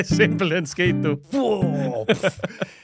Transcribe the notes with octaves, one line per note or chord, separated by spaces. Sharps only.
A2 E3 G3 D4
C3 G3 D4
D3 G3 C4